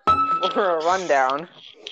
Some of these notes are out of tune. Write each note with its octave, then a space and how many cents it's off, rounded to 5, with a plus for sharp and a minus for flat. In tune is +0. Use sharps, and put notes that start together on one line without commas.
E6 -20